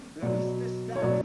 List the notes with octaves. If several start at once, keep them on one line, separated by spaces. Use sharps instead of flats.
B2 F#3 D5
C#5
B2 F#3 D5